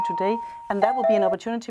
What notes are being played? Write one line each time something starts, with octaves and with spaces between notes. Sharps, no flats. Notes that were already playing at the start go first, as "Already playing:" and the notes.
Already playing: A#5
G5
E5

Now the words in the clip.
today, and that will be an opportunity